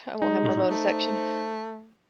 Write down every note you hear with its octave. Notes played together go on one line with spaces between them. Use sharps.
G#3 D#4
A3 C5